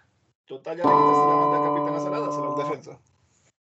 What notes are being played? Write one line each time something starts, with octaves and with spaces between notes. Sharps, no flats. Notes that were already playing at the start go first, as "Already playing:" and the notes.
D3 B5